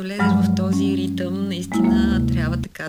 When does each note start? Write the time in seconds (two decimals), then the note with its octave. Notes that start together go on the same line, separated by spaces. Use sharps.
0.19 G2 F3 F#3 G#3 B5 F6
0.73 C#4
1.72 G#3 A#3 E4
1.84 D2 A#3
2.12 C3